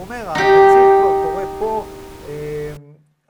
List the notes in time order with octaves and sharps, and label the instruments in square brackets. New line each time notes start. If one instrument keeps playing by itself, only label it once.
[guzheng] D#4 G4